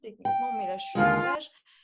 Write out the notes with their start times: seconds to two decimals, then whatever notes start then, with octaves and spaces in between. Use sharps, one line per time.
0.25 G5
0.95 D#2 D3 G#3 F4